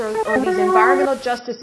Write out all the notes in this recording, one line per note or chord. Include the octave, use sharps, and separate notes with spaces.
A4
D#5
C4
F#4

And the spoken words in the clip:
or, or these environmental justice